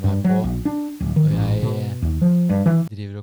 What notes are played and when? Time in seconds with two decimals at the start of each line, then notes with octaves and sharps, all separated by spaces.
0.04 G2
0.25 F#3
0.44 A#1
0.65 D4
1.00 D1
1.16 D#3
1.31 A1
1.63 B2
2.02 D#2
2.22 F3
2.50 G2
2.66 E3